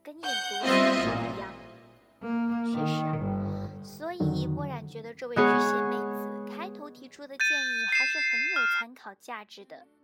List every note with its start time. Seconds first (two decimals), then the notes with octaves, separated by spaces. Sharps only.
0.24 F#5 G6
0.63 G3 B3 C4 F4 D#5 E5
1.01 A1 A#2 A#3
2.23 A#3
2.74 D#3
3.19 G1
4.20 F2 D3 D#3 F#3
5.36 G#3 B3 G#4 C#5
7.40 G6 A6 D#7
7.92 C7 E7
8.56 F6